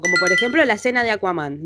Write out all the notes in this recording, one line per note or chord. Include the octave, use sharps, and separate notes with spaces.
B6
F6
B6
G7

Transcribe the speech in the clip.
Como por ejemplo la escena de Aquaman,